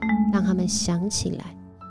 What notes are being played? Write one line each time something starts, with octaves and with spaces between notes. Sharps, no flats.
A3
G#3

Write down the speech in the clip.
让他们想起来。